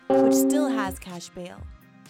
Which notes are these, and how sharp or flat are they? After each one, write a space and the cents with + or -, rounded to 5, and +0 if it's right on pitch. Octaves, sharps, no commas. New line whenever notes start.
C4 +45 G4 -5